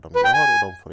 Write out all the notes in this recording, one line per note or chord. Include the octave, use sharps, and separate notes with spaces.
B4
G5
G#5